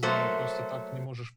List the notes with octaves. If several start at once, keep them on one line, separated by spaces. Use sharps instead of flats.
F#3 A3 A#3 C5